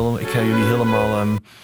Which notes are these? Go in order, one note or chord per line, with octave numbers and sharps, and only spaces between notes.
F#3 C#4 A4
B4
B4